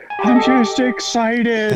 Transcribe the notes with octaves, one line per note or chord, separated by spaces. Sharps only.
G#5
G4
D#5
A4
G4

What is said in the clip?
I'm just excited.